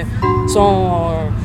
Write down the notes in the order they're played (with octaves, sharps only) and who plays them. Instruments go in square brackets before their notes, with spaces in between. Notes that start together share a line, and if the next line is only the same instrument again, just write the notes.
[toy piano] D4 F#4 F#5 B5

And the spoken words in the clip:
euh, sont